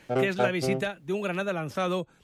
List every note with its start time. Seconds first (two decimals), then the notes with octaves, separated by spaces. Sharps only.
0.10 B2
0.15 C3
0.38 B2
0.62 C3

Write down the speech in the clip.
que es la visita de un Granada lanzado